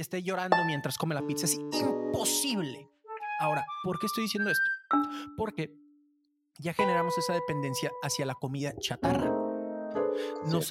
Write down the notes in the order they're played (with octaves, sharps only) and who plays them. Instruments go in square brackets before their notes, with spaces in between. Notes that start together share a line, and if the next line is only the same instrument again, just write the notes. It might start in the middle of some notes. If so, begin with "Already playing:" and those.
[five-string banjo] A5
[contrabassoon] D3
[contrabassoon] B2 [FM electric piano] D4 G#4 A#5
[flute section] A4
G#5
D6
D6
G6
[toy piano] D4 E6
[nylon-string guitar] B4 G5 [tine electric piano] B5
[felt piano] D#1 B2 C#4 F#4 C#5 G#5
A3 C4 D#4 G#4 A#4
D4 G#4 A4 B4 C5 D5